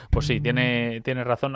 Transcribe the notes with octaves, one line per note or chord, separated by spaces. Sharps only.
D3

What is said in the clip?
Pues sí, tiene, tiene razón.